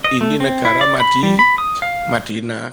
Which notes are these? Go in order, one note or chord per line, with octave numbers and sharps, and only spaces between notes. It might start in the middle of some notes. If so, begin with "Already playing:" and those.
D#5
A3
C4
E4
D5
B5
G3
B5
D#6
F5